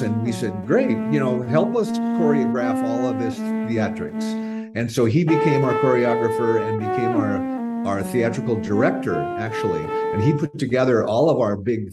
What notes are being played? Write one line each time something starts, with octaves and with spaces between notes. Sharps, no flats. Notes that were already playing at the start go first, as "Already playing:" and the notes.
Already playing: A#3
F#3
A3
A#3
A#3
C4
A3
A3
A3
A4
A4
A4
F#4
C4
A#3
F#3
A3
C4
F4
A4
A4